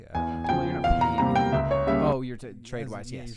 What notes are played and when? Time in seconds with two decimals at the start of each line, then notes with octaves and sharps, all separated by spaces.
0.15 E2 G#5
0.44 G#5
0.49 C#3 F3 G5
0.84 E2 F5
1.01 A#5
1.18 C3 G3 A#3 A#5
1.35 G5
1.52 C#2 E5
1.71 C#5
1.87 C#3 G3 A#3 E5